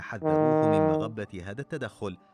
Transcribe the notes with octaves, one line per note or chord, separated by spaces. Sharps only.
D#3